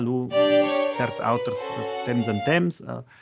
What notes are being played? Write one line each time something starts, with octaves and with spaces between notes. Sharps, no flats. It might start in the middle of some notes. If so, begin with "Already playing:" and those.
D4 G4 D5
C#5
A#4
B4
C#4 F#4 A4 C5
F#5
F5